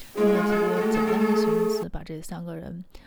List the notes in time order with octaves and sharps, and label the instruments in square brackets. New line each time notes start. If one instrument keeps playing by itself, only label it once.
[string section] G#3 [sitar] E4
[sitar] F4
G#4
[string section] A3
[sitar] F4
F#4
G#4
A4
G#4